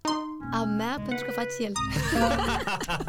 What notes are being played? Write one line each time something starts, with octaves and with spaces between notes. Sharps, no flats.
D#4 C6
E1 A#3 C#4
C#3 G#3 D#4
B4 F#5
C2 G#2 A#5 D#6
A#3 G4